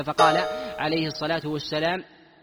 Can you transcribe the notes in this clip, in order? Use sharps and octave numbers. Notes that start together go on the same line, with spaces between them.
A4 A#4 D#5 F#5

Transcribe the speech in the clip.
فقال عليه الصلاة والسلام